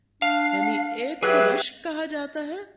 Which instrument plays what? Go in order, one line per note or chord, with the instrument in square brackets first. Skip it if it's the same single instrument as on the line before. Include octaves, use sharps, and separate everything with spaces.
[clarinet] D4 [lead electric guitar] F5
[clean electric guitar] F#3 [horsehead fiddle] G4 E5 [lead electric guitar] G#4 [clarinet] B4